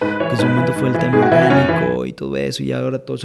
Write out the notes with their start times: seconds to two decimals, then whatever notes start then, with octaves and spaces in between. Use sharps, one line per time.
0.01 G#2 B4
0.20 E3 C#5
0.39 G#2 B4
0.57 E3
0.76 G#2
0.94 E3
1.13 G#2 G#4
1.22 F#4
1.32 E3 E4
1.41 F#4
1.50 F#2 C#4
1.69 E3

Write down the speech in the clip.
que en su momento fue el tema orgánico y todo eso, y ahora todo es